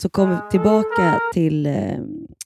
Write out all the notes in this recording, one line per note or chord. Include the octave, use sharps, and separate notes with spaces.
G#3
A4
A#4